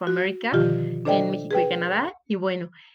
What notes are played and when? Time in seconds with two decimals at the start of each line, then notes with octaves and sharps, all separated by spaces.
0.07 F#4
0.52 B2 D3 D#3 F3 F4 G4
1.05 D4 A4 C5 D5 D#5 G5
1.51 G#4 B4 G5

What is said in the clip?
America en México y Canadá, y bueno,